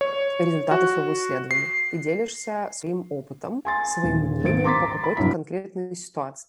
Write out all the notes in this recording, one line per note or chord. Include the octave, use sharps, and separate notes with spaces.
C#5
F#4
C7
G#5 C6 A6
D#1
G#1 C5 A6 D7
A#5 C6 D6 A6 B6
B5
F1 G2 F#3 E4 B6